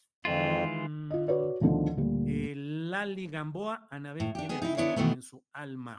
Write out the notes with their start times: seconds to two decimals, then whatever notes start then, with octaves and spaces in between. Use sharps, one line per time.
0.25 F2 E3 G#3 F4
1.10 F4 D#5
1.28 F#4 B4 C#5 D5
1.61 D2 B2 D3 D#3 F3 A3
1.97 D2 A#2 G3
4.20 A2
4.35 D4 G4
4.49 B3 G#4
4.62 D#4 E4
4.77 B3 D4 E4 C#5
4.96 B2 D#3 E3 A3 B3